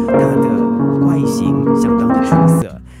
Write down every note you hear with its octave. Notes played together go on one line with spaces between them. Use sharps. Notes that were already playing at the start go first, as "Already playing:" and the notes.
Already playing: A#3
C5
C#3 A#4
A#3
A#3
C#3
C#3
A#3
C#3
A#3
A#3
C4
E3